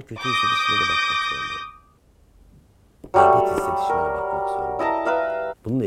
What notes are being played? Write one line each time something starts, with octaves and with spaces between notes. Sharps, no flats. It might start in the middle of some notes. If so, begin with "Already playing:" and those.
D6 D#6 G6 A#6
F#3 G3 A3
A#4
E4 D#5 A5 A#5
B4 E5 F5 A#5